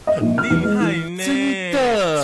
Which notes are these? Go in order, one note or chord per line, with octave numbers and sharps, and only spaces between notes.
D#5
A#1
F6
E2
G#3
E3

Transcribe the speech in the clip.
很厉害呢，真的。